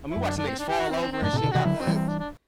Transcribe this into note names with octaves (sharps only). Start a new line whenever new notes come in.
E4
F#2
D4
D4
C4
D4
G4
F#4
C4
C4
C4
F#2 A2 D4
A2 C3
A4
B2 D3
C3 E3 F#4
D3 F#3 E4
C4
E3 G3
C4
D4
D4